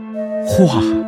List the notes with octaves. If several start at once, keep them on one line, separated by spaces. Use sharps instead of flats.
D#5
C5
E4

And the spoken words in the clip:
话